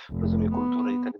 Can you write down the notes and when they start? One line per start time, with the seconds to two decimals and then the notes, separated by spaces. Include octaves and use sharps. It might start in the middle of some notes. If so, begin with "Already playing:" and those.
0.12 F1
0.54 B3